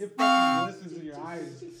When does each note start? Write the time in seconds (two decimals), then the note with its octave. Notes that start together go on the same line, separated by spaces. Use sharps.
0.19 C4 F5 C#6